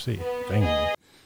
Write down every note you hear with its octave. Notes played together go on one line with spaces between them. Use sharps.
B3
G#4 D#5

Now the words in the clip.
se ringen.